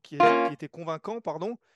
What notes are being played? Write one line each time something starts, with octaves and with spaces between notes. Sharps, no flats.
A3 A#3 C#4 F4